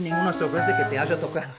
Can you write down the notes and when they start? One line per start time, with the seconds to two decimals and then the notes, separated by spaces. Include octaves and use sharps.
0.11 E4 G#5
0.34 C#4
0.57 A2 F#5
0.80 G#3
1.03 D#3